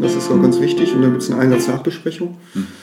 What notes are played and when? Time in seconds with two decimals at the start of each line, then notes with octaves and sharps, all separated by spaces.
0.03 F3 A3 D4 F4
0.77 F#3 A3 D4
1.51 A3 C#4 F4 A4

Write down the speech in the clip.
Das ist auch mhm. ganz wichtig. Und dann gibt es eine Einsatznachbesprechung, mhm.